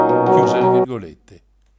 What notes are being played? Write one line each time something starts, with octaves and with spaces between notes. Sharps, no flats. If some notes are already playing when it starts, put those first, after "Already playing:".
Already playing: A#2 F#3 C#4 D#4
B2
F#3
B2
F#3